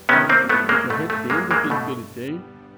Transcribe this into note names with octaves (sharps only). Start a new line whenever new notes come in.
C3 D#3 B3 C#4
A#3 C4
A3 B3
G#3 A#3
B2 A3
A3
G#3 A#3
G#3 A#3
B2 A3